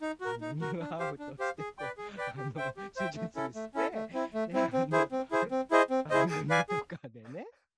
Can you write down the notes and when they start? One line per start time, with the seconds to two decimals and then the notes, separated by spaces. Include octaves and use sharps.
0.01 D#4
0.21 F#4 A#4
0.41 D#4
0.61 F#4 A#4
0.80 D4
0.99 G4 C5 F5
1.19 D4
1.39 G4 C5 F5
1.59 G#4
1.78 B4 D5 G5
1.98 G#4
2.17 B4 D5 G5
2.37 G4
2.57 C5 E5 G5
2.77 G4
2.96 C5 E5 G5
3.16 A3
3.36 C#4 E4 A4
3.55 A3
3.75 C#4 E4 A4
3.94 A3
4.13 C4 E4
4.34 A3
4.53 C4 E4
4.73 C4
4.92 E4 G#4 C5
5.12 C4
5.31 E4 G#4 C5
5.51 C4
5.71 E4 G#4 C5 D#5
5.90 C4
6.10 E4 G#4 C5 D#5
6.30 G#4
6.49 B4 D5 F5 G#5
6.69 G#4